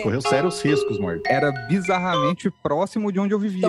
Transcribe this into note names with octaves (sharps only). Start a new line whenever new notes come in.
G#4 F5 G#5 C#6 E6
G4 G#4
F5 F#5 A#6
F#6
C7 D7
C5 C6 D6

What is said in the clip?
Correu sérios riscos, Morgan. Era bizarramente próximo de onde eu vivia.